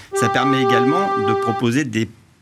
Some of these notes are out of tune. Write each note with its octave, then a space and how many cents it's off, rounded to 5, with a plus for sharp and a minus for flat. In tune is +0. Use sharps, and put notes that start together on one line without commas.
G4 +5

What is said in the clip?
Ça permet également de proposer des